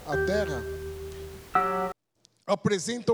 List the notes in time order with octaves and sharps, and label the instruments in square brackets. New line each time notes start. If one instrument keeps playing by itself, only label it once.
[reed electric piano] D#2 G4 G6
[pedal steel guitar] F#3 G4 E6 [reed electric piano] F#5